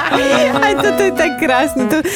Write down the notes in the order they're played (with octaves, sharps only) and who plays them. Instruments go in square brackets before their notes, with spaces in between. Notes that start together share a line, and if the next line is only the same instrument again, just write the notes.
[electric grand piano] C#4
[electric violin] C#5
[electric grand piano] B3
[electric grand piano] C#4 [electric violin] A4
[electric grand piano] B3 [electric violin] E5
[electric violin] F#5
E5
[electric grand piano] G#3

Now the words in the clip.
Aj toto je tak krásne. To,